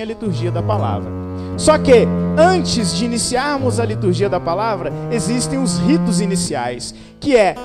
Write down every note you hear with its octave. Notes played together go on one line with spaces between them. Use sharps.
A#2
G#2
F#2
F2
G#2
A#2
C3
D#3
F3